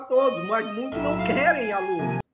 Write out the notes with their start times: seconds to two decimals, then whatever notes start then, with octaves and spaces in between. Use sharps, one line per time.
0.14 D#5
0.92 B1 A2 F#3 E5
1.18 F5
1.45 G#5
1.99 C3 F3 A#3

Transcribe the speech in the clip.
todos, mas muitos não querem a luz.